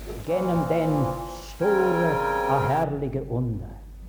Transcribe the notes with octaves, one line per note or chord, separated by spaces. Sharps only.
A#2 E3 F3
C#3 G3 C4 A#4 G5 G#5